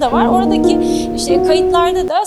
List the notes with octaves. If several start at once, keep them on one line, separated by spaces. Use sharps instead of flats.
A#3
B3
D#4
F4
F4
F#4